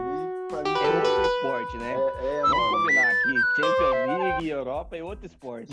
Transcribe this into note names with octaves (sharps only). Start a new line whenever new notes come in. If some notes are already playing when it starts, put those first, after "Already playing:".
Already playing: F#4
G4
B4
A4
B4
B4
E6
B5
C6
D6
B6
A6
G6
G6
F#6
C5 D6
D6
E5
F#5
A5
G5